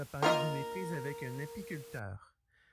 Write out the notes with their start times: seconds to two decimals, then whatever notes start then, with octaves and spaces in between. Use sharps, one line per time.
0.22 A#3 F4 A#4 D#5